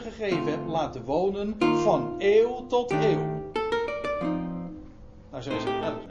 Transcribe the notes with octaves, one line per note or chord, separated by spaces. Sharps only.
D3 A3 C4 F4
D#3 A#3 D#4 F4
D#3 A3 D4 G4
A4
A#4
D5
D5
F3 C4 D#4
A2 A3 C4 D#4 C5
G4
A4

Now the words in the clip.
gegeven heb, laten wonen van eeuw tot eeuw. Nou zou je zeggen, ja, dat is een